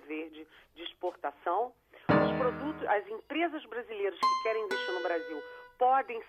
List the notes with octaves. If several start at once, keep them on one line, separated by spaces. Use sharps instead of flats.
E2 D#3 G#3 D5
C6
B4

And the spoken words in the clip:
verde de exportação. Os produtos, as empresas brasileiras que querem investir no Brasil podem